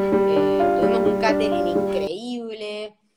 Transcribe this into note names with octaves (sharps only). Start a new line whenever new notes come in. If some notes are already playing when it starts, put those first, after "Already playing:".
Already playing: G3
G3
D4
F4
G3
G3
D4
F4
G3